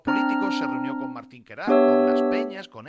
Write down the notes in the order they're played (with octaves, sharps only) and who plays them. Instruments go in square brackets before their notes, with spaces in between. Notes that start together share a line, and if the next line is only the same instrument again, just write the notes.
[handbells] C4 D4 A#5 F6
B3 D4 G4 C#5 E5 E6